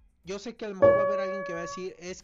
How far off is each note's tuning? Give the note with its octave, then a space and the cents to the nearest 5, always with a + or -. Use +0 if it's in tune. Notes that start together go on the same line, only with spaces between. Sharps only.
C#5 +30